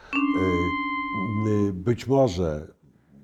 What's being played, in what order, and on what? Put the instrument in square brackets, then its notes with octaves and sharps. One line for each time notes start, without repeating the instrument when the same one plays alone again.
[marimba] C#4 D4 [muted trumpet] C6